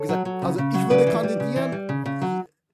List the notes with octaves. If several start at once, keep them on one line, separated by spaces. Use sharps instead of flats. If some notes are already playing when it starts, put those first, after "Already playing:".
Already playing: A4 C#5
F#3
F#3
C#3
C#3
F#3
C#3 B4 D5
E3
G3
C#3
E3
G3
C#3
C#3
F#3